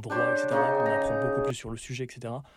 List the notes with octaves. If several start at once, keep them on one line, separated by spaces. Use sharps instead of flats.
D4 G4 C5 C#5
C#3 D#4 G#4 C#6
A#5